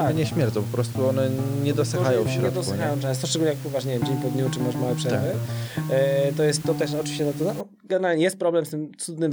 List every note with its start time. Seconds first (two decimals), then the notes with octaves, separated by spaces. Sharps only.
0.07 C3
0.15 A#2
0.22 A2
0.31 A#2
0.95 A2
1.38 A#2
2.26 C3
4.02 D3
4.46 D#3
4.60 D3
4.74 D3
4.89 D#3
5.11 C3
5.33 A#2
5.48 A#2
5.77 D#3
6.65 D3